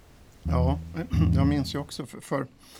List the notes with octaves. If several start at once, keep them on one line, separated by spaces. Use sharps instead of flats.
E2
E2 G#2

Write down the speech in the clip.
Ja, jag minns ju också för, för